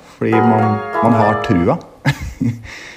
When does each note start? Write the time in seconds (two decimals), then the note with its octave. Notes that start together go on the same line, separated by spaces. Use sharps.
0.32 F#3 G#4 A#4 B4
0.43 A#4
0.58 C#5 F5
0.93 A#3 E4 G#4
1.21 D5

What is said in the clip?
Fordi man, man har trua.